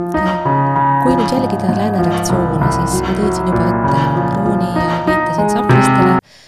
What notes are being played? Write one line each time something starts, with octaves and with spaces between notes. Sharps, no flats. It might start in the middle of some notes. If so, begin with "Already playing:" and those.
Already playing: F3
D#4
C#3
C#3
F3
G#2
G#2
F3
C2
C2
F#3
F#3
A#2
C#3
F3
F3
D#4
D#4
G#3
C3
F#3